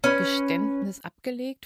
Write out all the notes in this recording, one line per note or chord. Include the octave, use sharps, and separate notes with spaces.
C#4 B4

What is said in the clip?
Geständnis abgelegt